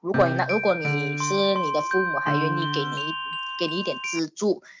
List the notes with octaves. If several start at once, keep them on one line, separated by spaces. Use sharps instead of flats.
C3 G6
D7
D3 D7
C6
C6
G6
D3 C6
G7
F7
F7
F7
D7